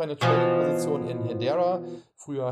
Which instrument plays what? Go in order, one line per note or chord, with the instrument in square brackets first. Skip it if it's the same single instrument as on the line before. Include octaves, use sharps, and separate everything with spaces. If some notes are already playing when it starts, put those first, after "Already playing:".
[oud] B2 E3 F3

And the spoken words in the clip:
eine Trading-Position in Hedera, früher